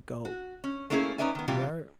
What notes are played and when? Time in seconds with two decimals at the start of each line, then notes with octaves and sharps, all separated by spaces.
0.25 F#4
0.64 C#4
0.90 A3 A#3 C#4 E4 G4 G#4
1.18 C#4 D#4 B4 D5 E5 G#5
1.35 D#3 B3
1.48 C3 E3 G3 F4 G4